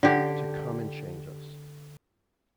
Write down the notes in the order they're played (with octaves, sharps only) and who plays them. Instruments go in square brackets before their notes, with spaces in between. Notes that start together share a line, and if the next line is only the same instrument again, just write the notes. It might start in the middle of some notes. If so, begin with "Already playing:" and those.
[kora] D3 G4